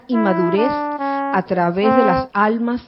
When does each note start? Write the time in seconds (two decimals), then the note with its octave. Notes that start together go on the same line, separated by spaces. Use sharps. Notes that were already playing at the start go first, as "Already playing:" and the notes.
0.14 E4
0.57 D4
0.98 C#4
1.84 C4